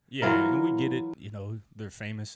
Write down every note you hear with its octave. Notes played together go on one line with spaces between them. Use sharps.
E3 F#3 F4 A#4